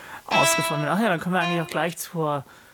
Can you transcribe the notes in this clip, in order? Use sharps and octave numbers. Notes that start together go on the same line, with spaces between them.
E4
F4